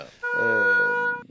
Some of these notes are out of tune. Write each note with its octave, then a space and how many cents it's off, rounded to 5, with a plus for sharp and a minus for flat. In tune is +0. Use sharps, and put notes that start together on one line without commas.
B4 -35